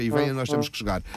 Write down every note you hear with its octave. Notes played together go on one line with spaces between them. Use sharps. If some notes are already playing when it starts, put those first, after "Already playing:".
D3
D3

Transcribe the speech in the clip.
aí venham nós temos que chegar.